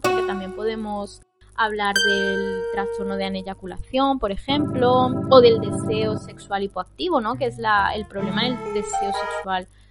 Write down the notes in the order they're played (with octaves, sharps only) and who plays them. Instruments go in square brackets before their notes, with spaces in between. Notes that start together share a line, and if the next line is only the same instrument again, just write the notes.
[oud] F#4
[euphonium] A#4 [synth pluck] G6
[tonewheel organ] F#2 A2 C#3 G3 E4
[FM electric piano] B2
[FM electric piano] D#2 [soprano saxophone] F4
[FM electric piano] C#3 F3 G#3 [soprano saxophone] E4 [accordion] A4
[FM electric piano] G#4
[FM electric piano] F5 [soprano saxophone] G5
[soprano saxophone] G#4 [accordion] A#4 D#5 [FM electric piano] G#5 B5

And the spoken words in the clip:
Porque también podemos hablar del trastorno de aneyaculación, por ejemplo, o del deseo sexual hipoactivo, ¿no? Que es la, el problema del deseo sexual